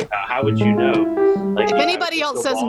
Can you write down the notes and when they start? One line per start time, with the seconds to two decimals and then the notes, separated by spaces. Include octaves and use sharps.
0.14 E6
0.43 A2
0.61 G#3
0.78 F4
0.93 E4
1.17 G4
1.36 G3
1.59 G#4
1.72 F5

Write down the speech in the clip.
about how would you know like If do you have a anybody else says ball?